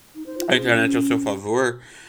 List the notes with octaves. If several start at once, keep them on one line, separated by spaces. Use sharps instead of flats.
D#4
C5
F4
G#4
C#4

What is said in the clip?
a internet ao seu favor,